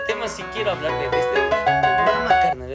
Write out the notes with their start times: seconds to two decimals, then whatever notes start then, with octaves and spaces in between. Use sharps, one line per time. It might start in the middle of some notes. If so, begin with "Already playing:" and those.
Already playing: C#5
0.09 G#3
0.25 E2
0.41 F#3
0.57 B2
0.73 F#3
0.88 B2 F#4 B4
1.04 B2
1.12 F#4 B4
1.20 F#3
1.35 F#2 G#4 C#5
1.51 G#3 B4 E5
1.66 C#3 C#5 F#5
1.83 G#2 C#5 F#5
1.98 G#3
2.06 B4 E5
2.14 E3
2.30 F#3 C#5 F#5